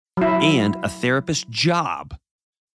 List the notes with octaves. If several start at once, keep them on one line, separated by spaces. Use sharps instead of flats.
F#3 E4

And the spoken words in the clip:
And a therapist's job